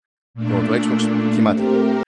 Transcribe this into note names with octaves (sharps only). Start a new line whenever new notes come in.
A#2 A3 D4
A3 C4 G4 A#4